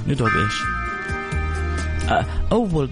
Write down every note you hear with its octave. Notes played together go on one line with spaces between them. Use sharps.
D#6 E6 G6 A6 C7 D7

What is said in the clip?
ندعو بإيش؟ أول